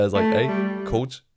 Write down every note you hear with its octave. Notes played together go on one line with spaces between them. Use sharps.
A3
G3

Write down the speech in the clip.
er sagt, ey, Coach,